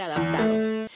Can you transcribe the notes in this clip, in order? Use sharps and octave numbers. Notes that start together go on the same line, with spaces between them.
E2
A3